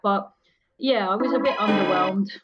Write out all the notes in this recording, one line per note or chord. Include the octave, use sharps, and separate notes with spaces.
C#4 E4
G#5 B5 C6
D3 C4 D#4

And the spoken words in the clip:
But yeah, I was a bit underwhelmed.